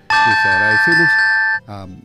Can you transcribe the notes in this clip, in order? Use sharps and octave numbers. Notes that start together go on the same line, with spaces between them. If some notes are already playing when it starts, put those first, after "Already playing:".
A5 D6 G6 A6
G6
G6
A6
A6
G6